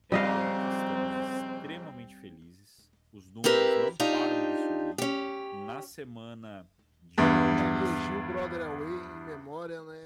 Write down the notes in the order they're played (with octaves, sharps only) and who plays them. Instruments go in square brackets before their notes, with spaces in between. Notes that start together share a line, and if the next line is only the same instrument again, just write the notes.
[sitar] F2 G#2 C#3 [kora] G3 D#5 F5 [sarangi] C4
[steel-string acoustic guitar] C4 E4 G4 A#4 B4
D4 D#4 F4 G4
C#4 G4
[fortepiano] E2 G2